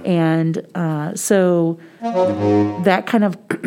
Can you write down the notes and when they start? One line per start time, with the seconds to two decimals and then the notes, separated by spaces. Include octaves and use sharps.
2.03 A#3
2.13 F#3
2.24 G#2
2.34 G#2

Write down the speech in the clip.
And uh, so that kind of